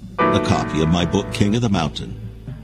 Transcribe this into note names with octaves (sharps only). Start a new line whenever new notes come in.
A#2 D#3 F#3 A3 B4 D6